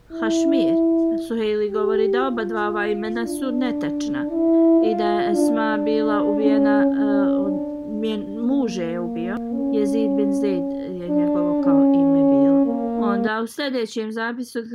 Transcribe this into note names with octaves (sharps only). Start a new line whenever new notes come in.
E4
G4
F4
D4
E4
F4
D4
C#4
C#4
D4
A#3
C#4
D4
C#4
A#3